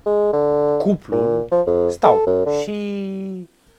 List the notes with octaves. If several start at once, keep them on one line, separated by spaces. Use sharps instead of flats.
G#3
D3
A#2
F3
F2
A4
F#2
D3